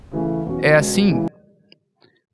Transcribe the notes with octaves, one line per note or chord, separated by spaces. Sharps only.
C#3 E3 A3 C#4 G#4
E2 B2 F#3 C#4 F#4
C#2 B2 G#3 C#4
C#3 E3 G#3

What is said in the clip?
É assim,